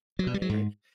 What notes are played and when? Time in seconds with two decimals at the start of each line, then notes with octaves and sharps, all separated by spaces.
0.19 F#3
0.27 B2
0.34 G3
0.42 F#3
0.49 G#2